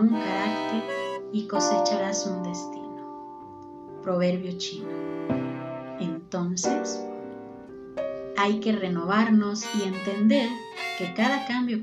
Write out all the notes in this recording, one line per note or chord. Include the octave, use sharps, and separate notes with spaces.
B3 D#4 E5 G5
C#5 B5
D4 F4 A#5
E3 D4
C3
G3 A#3 D4 F#4 B4 F#5
C#5 D#5
A#3 F#6
C#5
A#5
F#4 F5
C#5 G5